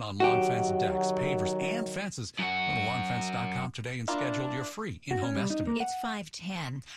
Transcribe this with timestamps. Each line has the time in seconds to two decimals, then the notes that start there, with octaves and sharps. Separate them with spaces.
0.20 D#3 F#3 F#4 G4
2.39 F#2 F#4
4.08 A#3 D4 E4 F4
5.11 F#4
5.23 C#4
5.36 G3
5.50 D#4
5.67 A#3
5.80 F#5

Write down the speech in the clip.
on Long Fence decks, pavers, and fences. Go to longfence.com today and schedule your free in-home estimate. It's 510.